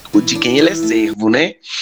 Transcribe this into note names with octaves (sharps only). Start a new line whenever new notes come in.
E3
D4
E3
A3